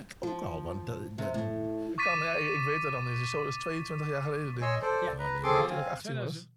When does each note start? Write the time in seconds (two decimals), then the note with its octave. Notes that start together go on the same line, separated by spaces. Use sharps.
0.23 F3
1.18 C3
1.34 A2
1.98 C#6 D6 A6 B6 D#7
4.62 C#5 D#5 G#5 C6 E6
4.82 A4 C5 D5
5.19 B4 A#5
5.43 C4 G#4 A4 C6 D6
5.70 C4 F5 G#5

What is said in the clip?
ik ook al. Want dat, dat, Ik, kan, ja, ik, ik weet dat dan niet. Zo, dat is 22 jaar geleden, denk ik. Ja, Ja, nee, ja. Eh, Toen ik 18 was.